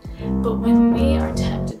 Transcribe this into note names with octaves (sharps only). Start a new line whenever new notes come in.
C2
A#3
D#2
F#1